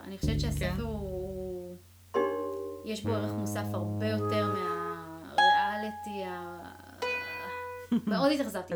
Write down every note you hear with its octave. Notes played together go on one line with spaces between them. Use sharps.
G#1 D2
D4 D#4 G4 A#4 C#5 C6
G#2
G#4
G#5
B4